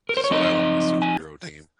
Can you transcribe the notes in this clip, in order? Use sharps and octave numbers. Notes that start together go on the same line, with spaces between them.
A#4
C5
C#5
F3 C4 D#4 D#5
G#5